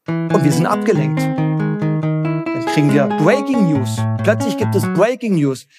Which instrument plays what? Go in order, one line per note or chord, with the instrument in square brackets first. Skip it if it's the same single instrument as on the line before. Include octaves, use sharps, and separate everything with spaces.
[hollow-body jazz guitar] E3
E3
B3
G#3
D#3
C4
D#3
G#3
D#3
D#3
E4
E4
G#4
G#3
G#4
C#4
C#4
A2
A2
A2
C#4
A2
F#3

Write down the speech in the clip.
Und wir sind abgelenkt. Dann kriegen wir Breaking News. Plötzlich gibt es Breaking News.